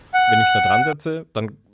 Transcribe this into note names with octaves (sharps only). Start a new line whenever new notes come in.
F#5